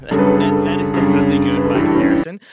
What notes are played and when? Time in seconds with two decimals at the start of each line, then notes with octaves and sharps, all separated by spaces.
0.11 F#2 C#3 G3 D4 A4
0.19 B4
0.27 A4
0.94 F#2 C#3 G3 D4
1.56 B4
1.65 A4
1.75 G2 E3 G3 G4
1.96 C#4